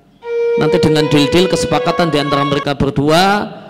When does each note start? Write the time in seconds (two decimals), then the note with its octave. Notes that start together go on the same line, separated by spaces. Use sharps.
0.23 A#4
1.01 B4
1.80 C#5
2.19 C#5